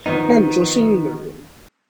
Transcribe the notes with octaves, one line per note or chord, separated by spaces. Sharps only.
D#3 F3 B3 D#4